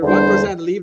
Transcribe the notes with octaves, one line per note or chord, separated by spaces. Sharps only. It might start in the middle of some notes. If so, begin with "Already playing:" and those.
E2 D3 G3 D4 C5